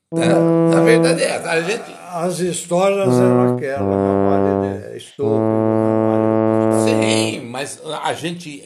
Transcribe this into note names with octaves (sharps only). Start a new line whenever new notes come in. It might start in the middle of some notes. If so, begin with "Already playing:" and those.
E3
B2
G2
A2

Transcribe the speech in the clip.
Tá? a verdade é essa. A gente... As histórias eram aquelas. Meu marido é estúpido, meu marido não sabe. Sim, mas a gente